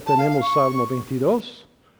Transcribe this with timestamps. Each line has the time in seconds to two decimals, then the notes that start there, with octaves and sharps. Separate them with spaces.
0.06 A5
0.18 F5
0.30 F5
0.42 C#6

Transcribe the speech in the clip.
tenemos Salmo 22,